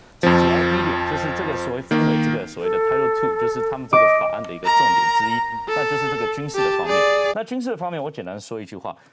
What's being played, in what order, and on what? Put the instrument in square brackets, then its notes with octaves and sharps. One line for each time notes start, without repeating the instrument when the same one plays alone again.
[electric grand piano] F2 F3
D#3 A#3
[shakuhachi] A4
[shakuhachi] D#5 [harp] D6
[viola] A#4 A#5
A4
G4 A5
G#4 D5